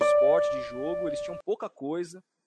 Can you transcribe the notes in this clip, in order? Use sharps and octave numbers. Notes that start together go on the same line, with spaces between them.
D5